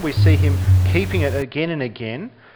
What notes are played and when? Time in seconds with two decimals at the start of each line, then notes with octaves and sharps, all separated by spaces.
0.17 G#2
0.25 F#2
0.68 F#2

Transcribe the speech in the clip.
We see him keeping it again and again